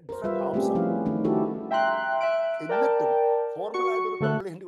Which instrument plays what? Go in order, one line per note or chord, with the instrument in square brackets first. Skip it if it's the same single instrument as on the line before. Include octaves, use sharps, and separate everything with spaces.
[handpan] A#4 C5
G3 F4 B4 E5
G3 A3 C4 C#4 G4 G#4
F3 C#4 E4 G#4 B4 F5
D#3 G3 A3 C#4 D#4
E4 F#4 G4 A4
[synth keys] E5 G5 A#5 C6 F#6
E5 F#6 D7
A#4 D5 G5 A5
F#4 C#6 C#7
D3 A3 A4 F#6